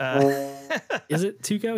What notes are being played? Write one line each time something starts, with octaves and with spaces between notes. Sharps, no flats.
C#3